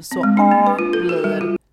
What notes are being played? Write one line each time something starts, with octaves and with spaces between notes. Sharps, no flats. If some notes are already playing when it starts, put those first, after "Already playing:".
C4
G#3
D4
A#3
B4
F4
A4
F#4
G3
F4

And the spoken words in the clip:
Så A blir,